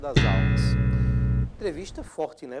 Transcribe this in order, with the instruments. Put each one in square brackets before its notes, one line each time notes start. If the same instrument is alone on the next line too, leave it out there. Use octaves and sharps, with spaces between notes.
[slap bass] B1 A2 C#3